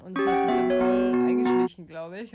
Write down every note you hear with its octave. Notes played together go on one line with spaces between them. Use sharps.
C#4 G4 C#6
F#5
G5
B3 F#4 E5
C#5
B3 F#4
B3 F#4
B3 F#4 A#5